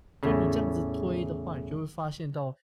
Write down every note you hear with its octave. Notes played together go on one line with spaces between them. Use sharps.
E2 A2 C#3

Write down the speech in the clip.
所以你这样子推的话，你就会发现到，